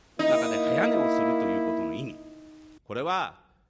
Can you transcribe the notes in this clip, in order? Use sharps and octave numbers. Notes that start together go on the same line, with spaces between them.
A#3 D#4 E4